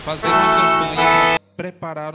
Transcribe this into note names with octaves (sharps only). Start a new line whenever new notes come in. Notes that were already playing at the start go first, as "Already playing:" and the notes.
E3 A3 F#4 A4
E3 B3 A4